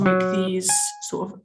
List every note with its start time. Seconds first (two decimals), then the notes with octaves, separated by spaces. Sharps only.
0.06 F#3
0.69 G#5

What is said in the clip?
make these sort of